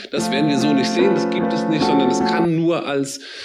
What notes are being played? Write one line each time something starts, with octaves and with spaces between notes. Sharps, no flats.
F3 A3 F4
F3 A3 F4
F3 A3 C#4 F4 B4
F3 A3 C#4 F4 B4
F3 A3 C#4 F#4 A4
F3 A3 C#4 F#4 A4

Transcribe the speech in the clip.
das werden wir so nicht sehen, das gibt es nicht, sondern das kann nur als